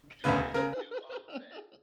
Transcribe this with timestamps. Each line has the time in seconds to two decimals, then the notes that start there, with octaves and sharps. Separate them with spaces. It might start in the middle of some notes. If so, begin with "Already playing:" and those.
0.24 E1 D2 C#3 B4
0.54 C#3 A#4